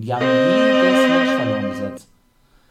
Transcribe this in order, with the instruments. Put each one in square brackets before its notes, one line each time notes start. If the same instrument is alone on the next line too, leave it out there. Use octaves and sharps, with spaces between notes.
[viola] C4 D#5